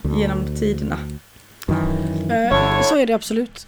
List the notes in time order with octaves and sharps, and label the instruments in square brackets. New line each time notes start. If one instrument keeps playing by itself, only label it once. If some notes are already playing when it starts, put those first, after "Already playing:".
[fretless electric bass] D2
F#2 D#3 E3
[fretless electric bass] G1 [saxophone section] D3 E4 C#5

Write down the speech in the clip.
genom tiderna. Eh, Så är det absolut.